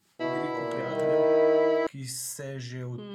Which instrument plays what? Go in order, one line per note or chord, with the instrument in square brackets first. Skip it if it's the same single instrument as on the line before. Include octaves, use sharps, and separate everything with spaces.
[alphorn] B2 [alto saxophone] E4
[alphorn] A#2
D#3